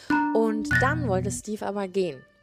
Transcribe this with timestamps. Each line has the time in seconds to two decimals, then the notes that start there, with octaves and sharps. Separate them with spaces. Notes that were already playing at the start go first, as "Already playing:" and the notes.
0.10 D4 A#5 B5 F#6
0.71 F2 B2 F#6 A6 A#6